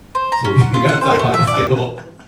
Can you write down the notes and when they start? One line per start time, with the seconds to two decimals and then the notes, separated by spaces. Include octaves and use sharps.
0.15 C5
0.32 A#5
0.44 C#4
0.61 F#5
0.74 F4
0.89 F#5
1.01 C5
1.19 A3
1.34 E5
1.47 D5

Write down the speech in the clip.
そういうやつだったんですけど